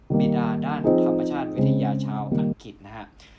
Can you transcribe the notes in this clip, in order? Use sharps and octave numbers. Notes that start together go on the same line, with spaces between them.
D#3 G3 A#3
F3 C4 D#4 G#4
C#3 G#3 C4
D#3 G3 A#3